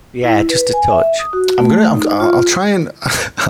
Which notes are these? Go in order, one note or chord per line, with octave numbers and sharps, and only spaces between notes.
E4
B4
G#5
E5
D#6
F#4
A3
D#4
F4